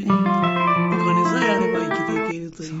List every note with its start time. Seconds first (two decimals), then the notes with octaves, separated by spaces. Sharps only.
0.10 G3
0.26 F4
0.42 F3 E5
0.56 E4 C5
0.67 D5
0.76 F3
0.92 A3 C5
1.09 F3
1.25 E4
1.41 A3 A#4
1.58 A3
1.75 E4
1.91 E4 G4
2.08 A3
2.16 A4